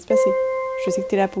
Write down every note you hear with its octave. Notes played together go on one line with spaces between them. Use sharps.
C5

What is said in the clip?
se passer. Je sais que tu es là pour